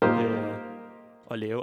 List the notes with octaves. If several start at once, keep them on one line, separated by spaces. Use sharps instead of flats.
A#3 D#4 F4 G4 A#4 C5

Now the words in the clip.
øh, at lave.